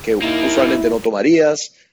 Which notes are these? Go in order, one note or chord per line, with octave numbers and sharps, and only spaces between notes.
A#3 D#4 E4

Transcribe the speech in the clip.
que usualmente no tomarías,